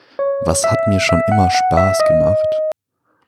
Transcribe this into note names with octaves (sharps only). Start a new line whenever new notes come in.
C#5
E5
E5
F#5
F#5
E5
D#5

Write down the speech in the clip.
Was hat mir schon immer Spaß gemacht?